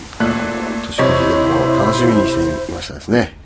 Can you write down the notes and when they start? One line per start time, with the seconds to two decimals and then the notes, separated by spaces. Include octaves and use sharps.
0.20 A#2 A3 F#6
0.98 C3 E4 C5 C#5 D#5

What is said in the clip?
あの、年越しでこう、楽しみにしていましたですね。